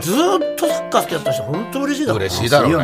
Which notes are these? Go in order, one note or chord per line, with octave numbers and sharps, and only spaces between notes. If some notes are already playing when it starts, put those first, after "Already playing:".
Already playing: F3
C5
D4
D5
D5
F3 E5
F5
G#3
E5
F3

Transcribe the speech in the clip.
ずーっとサッカー好きだった人本当嬉しいだろうな嬉しいだろいうね。